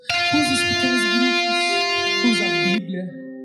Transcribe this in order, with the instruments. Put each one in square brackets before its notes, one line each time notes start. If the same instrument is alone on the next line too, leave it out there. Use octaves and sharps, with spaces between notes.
[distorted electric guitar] F4 F5